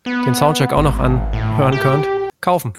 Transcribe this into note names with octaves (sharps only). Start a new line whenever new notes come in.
B3
G#1
A2
G4